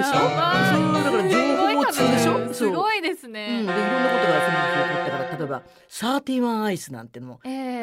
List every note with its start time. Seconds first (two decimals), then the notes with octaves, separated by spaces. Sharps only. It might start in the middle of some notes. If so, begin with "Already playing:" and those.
0.12 D3 D#3 D4 F4 A4
0.51 B1 C#3 D5 D#6
0.94 D#4 G4
1.32 C#5 D5 E5 G#5
1.96 A#2 E3 G4 F5
3.68 F3 F4 F#4 C5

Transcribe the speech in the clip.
やばいそうだから情報通でしょ？すごい家族すごいですうね、ん、でいろんなことがその時起こったから例えばサーティワンアイスなんてのも、ええ。